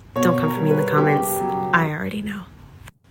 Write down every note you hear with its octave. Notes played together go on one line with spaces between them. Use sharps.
B2 C#5
A#4
G3
B4
C#3 G4
F#3